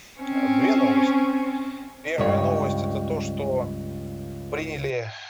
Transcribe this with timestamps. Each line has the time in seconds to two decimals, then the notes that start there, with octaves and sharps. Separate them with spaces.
0.21 C4 C#4
2.18 C#2 G2 C#5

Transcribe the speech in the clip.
Две новости. Первая новость это то, что приняли